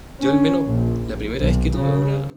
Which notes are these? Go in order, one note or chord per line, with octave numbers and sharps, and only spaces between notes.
C#4
A#1
B1
C#3